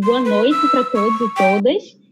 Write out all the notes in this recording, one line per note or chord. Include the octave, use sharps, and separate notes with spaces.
C6
B4
E6
C#6
G5